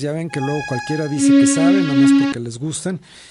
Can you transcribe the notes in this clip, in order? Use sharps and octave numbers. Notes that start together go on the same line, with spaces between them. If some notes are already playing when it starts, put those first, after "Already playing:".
G#5
C#4